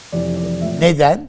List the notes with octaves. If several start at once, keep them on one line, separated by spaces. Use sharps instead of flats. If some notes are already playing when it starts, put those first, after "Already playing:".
F1 F2 C3 E3 D5
D5
A2 F3 E5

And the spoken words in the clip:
neden?